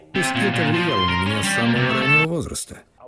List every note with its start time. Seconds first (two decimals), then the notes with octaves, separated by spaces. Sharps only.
0.15 C3
0.35 A#2
0.54 A#2
0.74 F3
0.89 C6
1.08 A#4
1.26 C#4
1.43 G3
1.61 A#3
1.75 C3
1.89 A3
2.02 A4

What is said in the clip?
То есть это влияло на меня с самого раннего возраста.